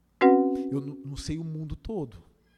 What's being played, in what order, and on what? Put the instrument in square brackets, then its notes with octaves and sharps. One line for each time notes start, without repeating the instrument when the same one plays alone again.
[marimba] C4 C#4 F#4 B4 F#5